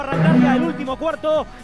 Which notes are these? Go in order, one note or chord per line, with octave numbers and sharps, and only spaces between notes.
E3
D#3
F#3
B3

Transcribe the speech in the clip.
arrancar ya el último cuarto,